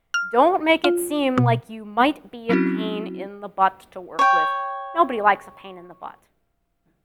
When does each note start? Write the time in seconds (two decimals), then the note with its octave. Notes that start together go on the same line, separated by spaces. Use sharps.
0.14 F6
0.84 F4
1.38 B2
2.49 F#3 C4 C#4 E4 F#4
4.19 C#5 G5